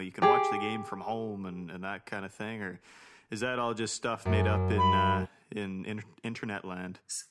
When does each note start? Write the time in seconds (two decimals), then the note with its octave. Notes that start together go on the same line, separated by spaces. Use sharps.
0.22 G4 G#4
4.25 F#2
4.78 B5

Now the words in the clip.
you can watch the game from home and, and that kind of thing, or is that all just stuff made up in uh, in, in, internet land?